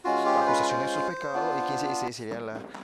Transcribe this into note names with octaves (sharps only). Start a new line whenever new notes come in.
G#3 C#4 F4 F#4
G4
C5
B4
C5
B3 D4 F4